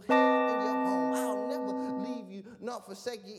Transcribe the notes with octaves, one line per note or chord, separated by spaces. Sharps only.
C4 B4 D#5 A5 D6 A#6